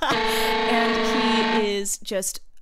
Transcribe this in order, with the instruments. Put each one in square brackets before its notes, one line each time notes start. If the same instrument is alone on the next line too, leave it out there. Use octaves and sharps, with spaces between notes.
[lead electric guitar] A#3 A4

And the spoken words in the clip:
and he is just